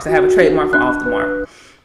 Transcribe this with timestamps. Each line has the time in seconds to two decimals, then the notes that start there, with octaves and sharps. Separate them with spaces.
0.09 F#4
0.41 D4
0.73 D4 F#6
1.06 B4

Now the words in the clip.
So I have a trademark for off the mark